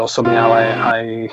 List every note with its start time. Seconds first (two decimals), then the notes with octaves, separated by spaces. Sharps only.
0.24 B2 G#3 C4 D#4 F4 G4